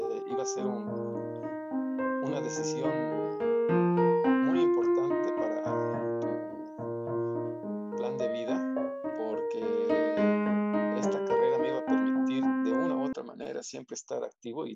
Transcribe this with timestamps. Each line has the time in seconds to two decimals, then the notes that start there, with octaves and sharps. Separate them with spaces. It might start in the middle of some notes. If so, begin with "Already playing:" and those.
0.01 G4
0.30 G4
0.58 G#3
0.87 A#2
1.15 D#4
1.43 D#4
1.71 C4
1.99 C5
2.27 D#3
2.56 D#3
2.84 D#4
3.12 G#4
3.40 A#3
3.69 F3
3.97 A#4
4.24 C4
4.53 F4
4.82 F4
5.10 D#4
5.37 D#4
5.66 A#2
5.94 A#2
6.22 D#4
6.50 D#4
6.78 A#2
7.07 A#2
7.35 D#4
7.63 G#3
7.92 A#4
8.20 D#5
8.48 C4
8.76 C#5
9.04 D#4
9.33 A#4
9.62 A#3
9.89 D#4
10.17 G#3
10.46 G#3
10.73 D#4
11.03 G3
11.30 A#4
11.59 D#4
11.87 C4
12.16 C4
12.43 C4
12.71 C5